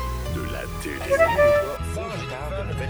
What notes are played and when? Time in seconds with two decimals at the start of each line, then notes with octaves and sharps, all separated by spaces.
1.10 C#5
1.19 E5
1.28 A#5
1.37 D5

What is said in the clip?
de la télé. salut les gars, formidable nouvelle.